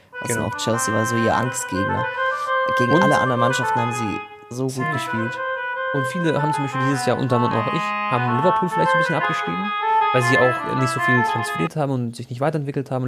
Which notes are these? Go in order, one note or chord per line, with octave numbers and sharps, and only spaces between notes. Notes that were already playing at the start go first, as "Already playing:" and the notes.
B4
B4
D4
C4
C4
C5
B4
B4
C5
A4
C5
B4
C5
D5
C5
C5
C5
D5
C5
B4
A4
G#4
G#4
G#4
F4
E4
B4
C5
B4
C5
B4
C5
C5
C5
B4
A4
G#4
C4
B3
A3
G#3
B3
A3
A3
A4
C5
B4
F4
G#4
G#4
G#4
A4
G#4
F4
F4
E4
D4
E4
F4
A4
G#4
F4
G#4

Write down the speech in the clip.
Was genau. auch Chelsea war so ihr Angstgegner. Gegen Und? alle anderen Mannschaften haben sie so gut gespielt. Und viele haben zum Beispiel dieses Jahr, unter anderem auch ich, haben Liverpool vielleicht so ein bisschen abgeschrieben, weil sie auch nicht so viel transferiert haben und sich nicht weiterentwickelt haben.